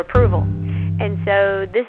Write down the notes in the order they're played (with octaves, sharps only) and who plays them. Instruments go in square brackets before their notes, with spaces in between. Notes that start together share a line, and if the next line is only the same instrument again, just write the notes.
[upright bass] G2 E3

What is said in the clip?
approval. And so this